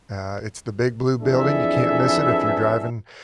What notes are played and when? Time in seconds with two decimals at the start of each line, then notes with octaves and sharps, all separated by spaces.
1.22 F2 E3 D4 G#4 A4 E5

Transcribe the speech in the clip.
Uh, it's the big blue building. You can't miss it if you're driving